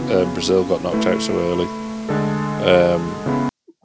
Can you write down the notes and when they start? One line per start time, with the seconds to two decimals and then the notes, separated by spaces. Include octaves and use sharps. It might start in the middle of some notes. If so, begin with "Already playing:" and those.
Already playing: C#3 E3 B3 F#4 B4
0.92 A3 E4 B4
2.09 D3 G#3 D4 A4
3.26 C#3 E3 B3 E4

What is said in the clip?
um, Brazil got knocked out so early. Um,